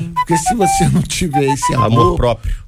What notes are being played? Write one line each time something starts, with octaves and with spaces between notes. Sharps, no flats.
B5
A5
F#5
G5
G5
A5
B5
C6
C6